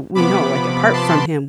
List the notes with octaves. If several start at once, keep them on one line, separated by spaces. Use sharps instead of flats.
C3 F3 B3 B5 D6
A5 C6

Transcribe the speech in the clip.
we know, like, apart from him,